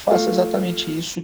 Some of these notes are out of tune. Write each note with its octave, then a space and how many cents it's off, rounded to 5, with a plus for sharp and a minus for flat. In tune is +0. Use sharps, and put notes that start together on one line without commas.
A3 +0 F4 +0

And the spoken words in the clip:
faça exatamente isso